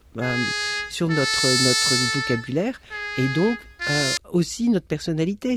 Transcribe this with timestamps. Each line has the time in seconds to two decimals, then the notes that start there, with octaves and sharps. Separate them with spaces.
0.22 G#4
1.11 A4
2.91 G#4
3.81 F4